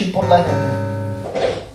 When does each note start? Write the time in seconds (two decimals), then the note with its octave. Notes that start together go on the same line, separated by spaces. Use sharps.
0.22 G#2 C3
0.47 C2 G#2 C#3